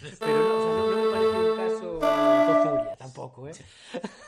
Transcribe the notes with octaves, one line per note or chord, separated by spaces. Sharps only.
A3
D4 E5